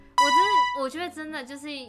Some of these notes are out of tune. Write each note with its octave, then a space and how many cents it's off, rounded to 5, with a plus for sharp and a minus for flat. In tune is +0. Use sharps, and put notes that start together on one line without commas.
B5 +0